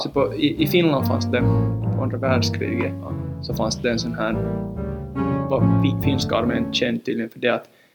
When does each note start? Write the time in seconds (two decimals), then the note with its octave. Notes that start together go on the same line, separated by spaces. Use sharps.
0.12 A#1 A2 G3
0.55 D2 C#3 G3
0.97 G2 F3 A#3
1.39 A1 A2 F3 A#3 C#4
1.81 A1 G2 F3
2.23 G1 G2 E3 A#3
2.65 G2 F3 C#4
3.06 F1 F2 C#3 E3
3.48 D2 C#3 E3 G3 A#3
3.90 A#1 A2 E3
4.31 A1 A2 E3 G3 A#3
4.74 D2 C#3 G3
5.16 F2 C#3 G3 C#4
5.57 A1 A2 F3 A3 C#4
6.00 G1 F2 D3 A3
6.41 E2 D3 A3 C#4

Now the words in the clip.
Så på, i, I Finland fanns det, på andra världskriget, Ja. så fanns det en sån här, var fi, finska armén känd tydligen för det att